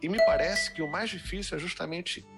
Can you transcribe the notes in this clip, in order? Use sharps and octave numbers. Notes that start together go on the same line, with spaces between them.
E5
B6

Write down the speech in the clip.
e me parece que o mais difícil é justamente